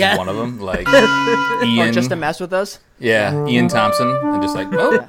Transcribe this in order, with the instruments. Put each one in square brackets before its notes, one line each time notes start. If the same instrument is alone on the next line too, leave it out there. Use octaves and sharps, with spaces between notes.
[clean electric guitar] C#3 B5 [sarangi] B4 [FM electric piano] F6
[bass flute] D3
F3
D5
D4
B4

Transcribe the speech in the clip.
Yeah. one of them, like or Ian. just to mess with us yeah, Ian Thompson, and just like, oh, Yeah.